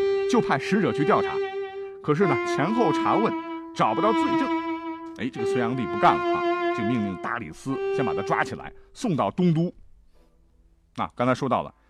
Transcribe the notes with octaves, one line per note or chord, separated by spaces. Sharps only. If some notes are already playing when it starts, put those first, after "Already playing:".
Already playing: G4
G4
F4
E4
E4
G4
F4
G4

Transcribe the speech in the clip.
就派使者去调查。可是呢，前后查问找不到罪证。哎，这个隋炀帝不干了哈，就命令大理寺先把他抓起来，送到东都。啊，刚才说到了，